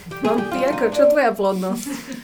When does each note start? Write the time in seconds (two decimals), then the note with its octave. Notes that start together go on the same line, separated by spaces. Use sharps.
0.11 G4
0.25 G#4
0.38 G4
0.52 F4
0.73 D#4
0.92 D4